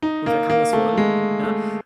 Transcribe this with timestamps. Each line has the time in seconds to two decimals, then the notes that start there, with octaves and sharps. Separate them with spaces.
0.02 D#4
0.26 A#3
0.50 A#3
0.73 A3
0.97 G#3
1.44 A3